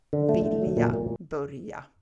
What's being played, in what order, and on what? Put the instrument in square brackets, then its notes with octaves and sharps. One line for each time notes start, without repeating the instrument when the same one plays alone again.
[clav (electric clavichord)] D3
A3
A3
F#3
A#2
A#2